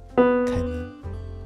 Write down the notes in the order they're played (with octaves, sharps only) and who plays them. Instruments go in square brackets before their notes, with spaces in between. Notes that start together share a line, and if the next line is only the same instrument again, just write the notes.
[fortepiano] B3